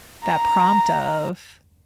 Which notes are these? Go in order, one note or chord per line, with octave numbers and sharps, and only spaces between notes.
A#5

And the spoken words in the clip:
that prompt of